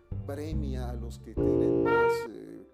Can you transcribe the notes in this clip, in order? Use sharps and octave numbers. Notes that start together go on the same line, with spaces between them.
G2
C2 C3 G#3
A#1 E2 C3
A#4